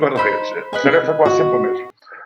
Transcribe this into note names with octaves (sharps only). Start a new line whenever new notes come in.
D#4 C5 B5
B4 D#5 G#5
F#4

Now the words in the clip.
guarda-redes. A tarefa é quase sempre a mesma.